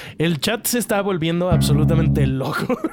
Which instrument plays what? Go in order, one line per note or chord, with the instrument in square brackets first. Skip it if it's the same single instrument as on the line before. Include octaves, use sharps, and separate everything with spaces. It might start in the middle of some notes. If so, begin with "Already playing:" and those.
[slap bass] C#2 C3